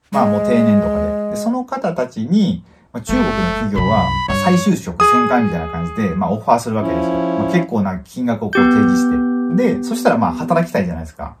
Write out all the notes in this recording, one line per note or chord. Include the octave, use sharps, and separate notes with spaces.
G#3
F#1 G#3 A3
C2 F#2 B5
G2 G3 C#5
G#4 D#6
F3 C#4 E4
B3 G4 G6